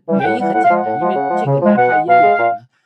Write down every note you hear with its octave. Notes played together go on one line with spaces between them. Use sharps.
E3 G3
G5
A2 F#5
E3 G3 F#5
A2 F#5
F5
F3 G#3 F#5
A2
F3 G#3
C#3
F3 G#3
C#3
F3 G#3
B2 F#5
G#3
B2 F5
G#3
A#2